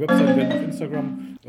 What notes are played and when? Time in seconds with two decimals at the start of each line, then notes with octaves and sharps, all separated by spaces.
0.08 F#3 A#3 C#4 C5
0.18 C#5
0.27 C4 C5
0.41 D#5
0.50 D4 D5
0.93 G3 C4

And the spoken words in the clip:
Webseite, werden auf Instagram äh,